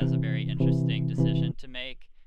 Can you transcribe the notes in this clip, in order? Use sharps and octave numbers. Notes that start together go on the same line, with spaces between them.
C3 E3
C3 E3
C3 E3